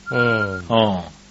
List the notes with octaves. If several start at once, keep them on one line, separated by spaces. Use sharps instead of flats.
F6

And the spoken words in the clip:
うん。う